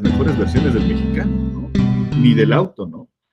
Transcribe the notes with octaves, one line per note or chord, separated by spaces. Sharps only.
E2 G#2 E3 B3
E2
E2 E3 F#3 A3
C2 C3 F3 A3
B2 G3
D3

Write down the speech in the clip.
mejores versiones del mexicano, ¿no? Ni del auto, ¿no?